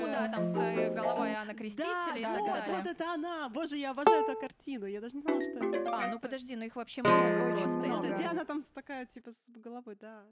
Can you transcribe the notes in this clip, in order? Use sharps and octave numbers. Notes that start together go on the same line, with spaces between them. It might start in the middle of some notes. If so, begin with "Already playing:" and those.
A3 E5
F3 F4 D#5
D#4 G4 A#4 G#5 A5
B3 D#4 F#4 A4 C5 D#5
C5 D#5 E5 G#5 A5
A3 C#4 A#4 A5
A4
C#4 D4 E4 F#4 B4 E5
A#6
A3 C4 F4 G4
F4 C#5 D5
F5 D6
F5 D#6 A#6 C#7 D7
F3 G#3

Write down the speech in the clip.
Ну, да, там с э, голова Иоанна да, Крестителя и да, так вот, далее. вот это она. Боже, я обожаю эту картину. Я даже не знала, что это такая А, ну подожди, ну их вообще много очень просто. много. Это Это- Диана там с- такая, типа, с головой, да.